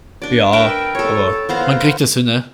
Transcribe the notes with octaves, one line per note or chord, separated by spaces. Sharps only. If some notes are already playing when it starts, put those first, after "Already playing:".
D4 D5
A#4 B4 E5 G5
A4 C#5
B3 C5 F5 A#5